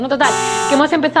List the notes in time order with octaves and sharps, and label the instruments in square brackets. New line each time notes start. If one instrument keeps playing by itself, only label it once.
[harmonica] F#4 G4 A4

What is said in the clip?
¿no? Total, que hemos empezado